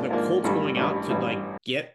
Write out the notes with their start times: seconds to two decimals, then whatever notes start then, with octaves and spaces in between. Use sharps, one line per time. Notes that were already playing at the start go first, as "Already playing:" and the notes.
Already playing: G#2 F3 A#3 D4
0.11 G#2 F3 A#3 D4
0.44 A1 G2 E3 A4
0.76 A1 G2 E3
1.10 A1 G2 E3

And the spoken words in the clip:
the Colts going out to like get